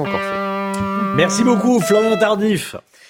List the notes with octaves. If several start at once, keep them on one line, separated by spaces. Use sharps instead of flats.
G3
E5